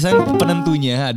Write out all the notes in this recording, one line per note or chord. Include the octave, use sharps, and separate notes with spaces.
A#4
F4
C#4
G4
C#4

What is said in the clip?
sayang penentunya